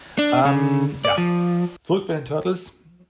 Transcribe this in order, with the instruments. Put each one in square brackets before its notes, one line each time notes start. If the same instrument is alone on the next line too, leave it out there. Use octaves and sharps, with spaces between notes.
[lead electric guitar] D4
C#3
D5
F3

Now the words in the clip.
Ähm, ja, zurück bei den Turtles.